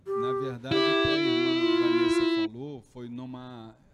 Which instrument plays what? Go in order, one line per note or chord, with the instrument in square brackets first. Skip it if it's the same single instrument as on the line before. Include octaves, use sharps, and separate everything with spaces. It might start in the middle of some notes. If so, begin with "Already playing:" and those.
[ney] G4
[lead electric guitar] E4 [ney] G4
[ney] F#4
F4